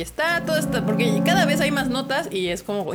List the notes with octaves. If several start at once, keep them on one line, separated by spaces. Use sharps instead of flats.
D3 F3 A3 C4 C#4